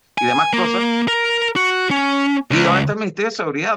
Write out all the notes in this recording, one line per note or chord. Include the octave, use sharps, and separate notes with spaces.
G#5
A#3
A#4
F#4
C#4
C#2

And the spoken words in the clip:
y demás cosas. ¿Y dónde está el Ministerio de Seguridad?